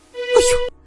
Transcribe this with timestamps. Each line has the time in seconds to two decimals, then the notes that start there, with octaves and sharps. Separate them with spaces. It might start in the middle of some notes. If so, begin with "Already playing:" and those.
0.12 B4